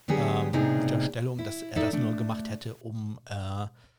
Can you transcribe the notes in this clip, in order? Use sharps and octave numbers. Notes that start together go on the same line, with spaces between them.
D3 F#3 B3 G4 G#4
A2 C3 B3 D4 D#4 G#4
E4
D#4 A4 D5 E5
A3 D4